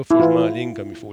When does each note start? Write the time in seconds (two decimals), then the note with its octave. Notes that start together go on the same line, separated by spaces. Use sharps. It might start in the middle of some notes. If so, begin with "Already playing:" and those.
0.11 E4
0.20 E3 F4